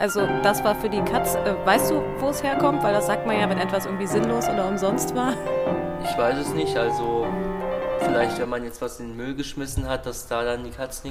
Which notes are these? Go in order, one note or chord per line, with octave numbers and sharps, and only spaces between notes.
F6
D2 C3 D#3 G3 C4 G6
G5
G#5
G5
F1 F2 C3 D5
F5
C5
D5
G#1 G2 D3 G3 C5
D5
D#2 D3 F3 F5
G#5
C5
D5
B1 B2 B3 D4 D#5
D2 D3 F3 B3 D4 D#5
D5
D#5
F5
D#5
F2 D#3 G3 B3
D5
C5
F2 D#3 B3 D4 D5
F5
G5
G2 D3 G3
G#5
G#5
B1 B2 G3 D5
C5
D5
C5
D5
G#1 G#2 F3 F5
G5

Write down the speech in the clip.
Also das war für die Katz. Äh, weißt du, wo es herkommt? Weil das sagt man ja, wenn etwas irgendwie sinnlos oder umsonst war. Ich weiß es nicht, also vielleicht, wenn man jetzt was in den Müll geschmissen hat, dass da dann die Katzen